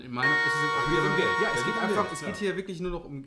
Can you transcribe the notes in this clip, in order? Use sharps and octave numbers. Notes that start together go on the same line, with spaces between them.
F#4 A#4 C#6 A#6